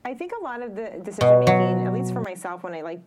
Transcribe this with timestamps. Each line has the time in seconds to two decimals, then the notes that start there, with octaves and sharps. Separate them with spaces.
1.21 B2
1.47 F#3